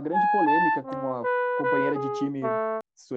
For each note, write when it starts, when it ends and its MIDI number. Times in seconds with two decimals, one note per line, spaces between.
0.14 0.42 80
0.46 0.76 81
0.85 1.13 60
1.24 1.63 71
1.63 1.91 71
1.94 2.26 68
2.43 2.78 57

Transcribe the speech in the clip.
grande polêmica com uma companheira de time, sou